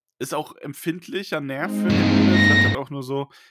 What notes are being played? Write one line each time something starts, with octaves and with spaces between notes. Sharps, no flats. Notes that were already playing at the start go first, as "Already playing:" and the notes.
G#3 C4 D#4
G2 A#3
A2 A#6